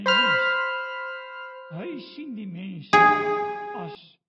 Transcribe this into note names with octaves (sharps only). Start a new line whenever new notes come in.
C5 B5 F6
G#4